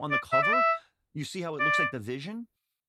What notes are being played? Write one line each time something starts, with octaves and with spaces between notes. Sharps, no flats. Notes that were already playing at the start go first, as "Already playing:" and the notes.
D5
E5
D5
E5
D5